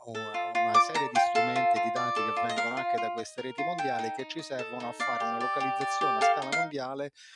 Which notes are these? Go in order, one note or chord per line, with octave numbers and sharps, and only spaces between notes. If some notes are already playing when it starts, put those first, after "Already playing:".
A4
F4
F4
D5 D6
A4 A#5
F4 G5
A4 F5
F4
F4
D5
A4
F4
D#5
A#4 F5
F4
F4
D#5
A#4
F4
A4 G5
D#4
D#4
D#5
A4
D#4
D5 F5
G4
D5
G4
D5
G4
A4 F5
D#4
F5